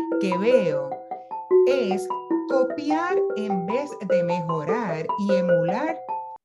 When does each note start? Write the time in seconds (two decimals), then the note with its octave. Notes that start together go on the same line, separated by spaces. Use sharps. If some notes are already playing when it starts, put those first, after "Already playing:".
Already playing: E4
0.12 B4
0.32 B5
0.51 C5
0.71 C5
0.92 F#5
1.11 F#5
1.31 A5
1.51 F#4
1.71 B4
1.91 F#5
2.10 B5
2.31 E4
2.51 B4
2.70 E5
2.90 G5
3.10 G4
3.30 B4
3.50 G5
3.70 B5
3.90 A4
4.10 C5
4.30 A5
4.49 C6
4.69 A4
4.89 E5
5.09 B5
5.29 C5
5.49 C5
5.69 F#5
5.89 F#5
6.09 A5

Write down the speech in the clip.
que veo es copiar en vez de mejorar y emular